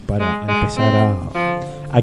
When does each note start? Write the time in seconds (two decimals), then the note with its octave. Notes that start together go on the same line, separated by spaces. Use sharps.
0.20 G#3
0.48 G#3
0.78 C4
1.35 F3